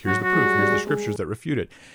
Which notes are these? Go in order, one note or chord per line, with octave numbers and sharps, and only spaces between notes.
F#3 F#4
F#4
G#3
G3
G3
G#3
G#3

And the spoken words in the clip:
Here's the proof. Here's the scriptures that refute it.